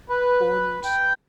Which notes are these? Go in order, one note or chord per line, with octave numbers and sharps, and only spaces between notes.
B4
G5